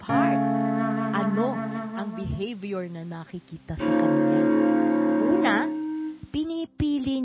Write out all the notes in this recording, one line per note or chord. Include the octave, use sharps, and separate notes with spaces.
C#3 A3
C#3 F3 A#3 D#4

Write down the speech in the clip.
heart? Ano ang behavior na nakikita sa kanya? Una, pinipili